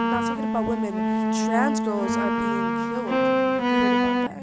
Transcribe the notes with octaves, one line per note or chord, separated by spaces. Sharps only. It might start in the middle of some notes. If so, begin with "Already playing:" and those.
Already playing: A#3
A3
A3
A#3
C4
B3